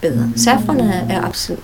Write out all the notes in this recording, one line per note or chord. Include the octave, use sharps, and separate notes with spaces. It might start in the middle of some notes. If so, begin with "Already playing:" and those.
A#2
A#2
G#3
F3 F4
A#2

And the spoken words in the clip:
bedre. Safran er, absolut,